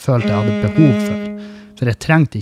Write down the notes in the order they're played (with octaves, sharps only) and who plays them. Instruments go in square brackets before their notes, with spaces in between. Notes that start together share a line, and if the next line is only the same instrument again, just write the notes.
[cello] G#3
G#3